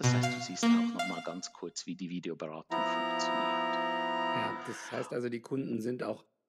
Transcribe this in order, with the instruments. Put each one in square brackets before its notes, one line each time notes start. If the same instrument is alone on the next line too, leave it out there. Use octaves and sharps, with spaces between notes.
[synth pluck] B2
F5
A#3
F5
[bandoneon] F3 B3 E4 A#5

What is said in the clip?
Das heißt, du siehst auch noch mal ganz kurz, wie die Videoberatung funktioniert. Ja, das heißt also, die Kunden sind auch